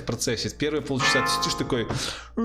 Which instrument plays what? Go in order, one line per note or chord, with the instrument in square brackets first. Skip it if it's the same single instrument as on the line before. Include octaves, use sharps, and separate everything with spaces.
[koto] D#3 G#3 C4 F4 G4 A4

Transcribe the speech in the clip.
в процессе. Первые полчаса ты сидишь такой,